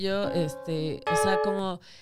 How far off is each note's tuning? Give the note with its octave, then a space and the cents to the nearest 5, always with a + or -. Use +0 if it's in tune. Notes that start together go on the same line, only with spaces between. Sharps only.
C#4 -10 C5 -15
A4 -35 D5 +0 G#5 +35